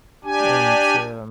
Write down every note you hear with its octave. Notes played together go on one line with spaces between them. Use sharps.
D4 G4 G#5